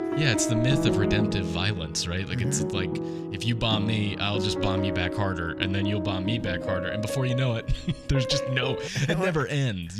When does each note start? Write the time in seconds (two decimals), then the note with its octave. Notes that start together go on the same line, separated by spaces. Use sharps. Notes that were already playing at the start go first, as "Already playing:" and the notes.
Already playing: E4 F#4 G#4
0.12 E4
0.33 D#4
0.54 D#4
0.70 E3
0.86 F#3
1.01 G#3
1.18 F#2 E3
2.44 F#3
2.60 F#3
2.76 E3
2.92 E3
3.71 F#2 D#3
4.34 F#3
4.55 C#4
4.77 D#4
5.61 E4
5.82 D#4
6.03 C#4
6.25 E2 C3 E3 D#4
6.46 C5
6.62 D#5
6.67 C#5
6.88 D#5
7.09 C#5
7.30 C#5
8.15 C5
8.31 C#5
8.62 A4